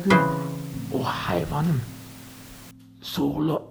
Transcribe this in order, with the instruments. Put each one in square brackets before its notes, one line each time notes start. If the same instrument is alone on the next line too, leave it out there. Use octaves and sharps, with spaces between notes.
[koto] C#3 E3 C4 G#4 B4 C5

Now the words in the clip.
gün o hayvanın zorlu